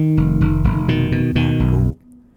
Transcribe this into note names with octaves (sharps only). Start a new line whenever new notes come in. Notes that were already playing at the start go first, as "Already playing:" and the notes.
Already playing: D#3
F1
F1
F1
B2 D#3
B2
B2 D#3
B1